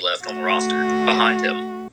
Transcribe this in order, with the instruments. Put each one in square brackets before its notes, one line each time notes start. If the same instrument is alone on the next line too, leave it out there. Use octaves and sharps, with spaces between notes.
[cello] A3 F#4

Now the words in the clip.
left on the roster behind him.